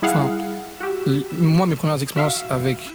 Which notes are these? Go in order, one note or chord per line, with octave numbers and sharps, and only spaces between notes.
G3 E4 G#4 F5 F#5
F#4 G4
F#4 E5 F5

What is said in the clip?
enfin, moi, mes premières expériences avec